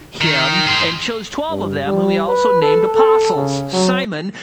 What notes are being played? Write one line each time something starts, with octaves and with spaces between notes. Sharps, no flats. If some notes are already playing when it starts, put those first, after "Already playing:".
D#3
G#4 C5
G2
G3
B4
A4
A4
C#3
F#3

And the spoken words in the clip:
him and chose 12 of them, whom he also named apostles. Simon,